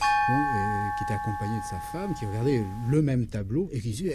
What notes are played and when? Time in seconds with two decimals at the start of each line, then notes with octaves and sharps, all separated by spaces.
0.01 G#5 C#6 G6 A6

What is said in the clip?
Bon, qui était accompagné de sa femme, qui regardait le même tableau et qui disait,